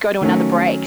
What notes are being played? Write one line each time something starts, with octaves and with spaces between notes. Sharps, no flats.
D#3 F#3 A3 C#4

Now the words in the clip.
go to another break.